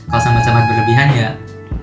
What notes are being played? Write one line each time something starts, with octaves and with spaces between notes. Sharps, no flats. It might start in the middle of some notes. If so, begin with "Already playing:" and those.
G#5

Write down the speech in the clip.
Kalau sambat-sambat berlebihan ya.